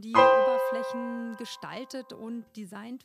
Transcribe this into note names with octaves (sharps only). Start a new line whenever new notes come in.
C5 G5 B5 C6 D#6